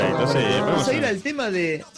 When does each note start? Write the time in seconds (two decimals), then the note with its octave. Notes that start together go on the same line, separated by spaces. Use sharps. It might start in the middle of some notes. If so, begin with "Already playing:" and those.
0.01 C3 E3 C#5
0.15 C5
0.30 A#4
0.44 G4
0.59 G#3
0.73 G3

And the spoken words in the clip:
Perfecto, vamos, a sí. Vamos a ir al tema de.